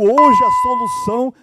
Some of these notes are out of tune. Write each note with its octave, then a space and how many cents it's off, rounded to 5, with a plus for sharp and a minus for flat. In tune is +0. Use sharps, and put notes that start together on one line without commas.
B5 +25